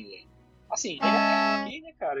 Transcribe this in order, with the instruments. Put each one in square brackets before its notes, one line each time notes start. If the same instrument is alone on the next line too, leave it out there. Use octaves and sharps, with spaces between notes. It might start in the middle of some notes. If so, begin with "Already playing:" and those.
[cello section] G#3 [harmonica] C#4 [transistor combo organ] E5 [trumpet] A5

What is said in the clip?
é. Assim, ele até é ok, né, cara?